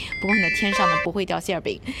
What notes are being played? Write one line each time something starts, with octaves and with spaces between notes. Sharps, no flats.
C7
A6 B6 D7
E7
C5 D5